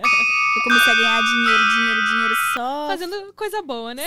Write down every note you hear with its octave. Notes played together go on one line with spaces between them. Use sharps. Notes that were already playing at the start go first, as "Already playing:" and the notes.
D6 D#6 C#7 D#7
D6 D#6 F#6 G6
E6 F6 B6 D#7